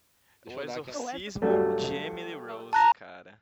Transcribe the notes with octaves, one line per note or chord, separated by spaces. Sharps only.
G2 F#3 A3
A5 A#5 F#6 A#6